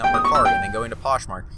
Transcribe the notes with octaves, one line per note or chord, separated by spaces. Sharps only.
G5
D#6
C#6
E6
G5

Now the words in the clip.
up Mercari and then going to Poshmark.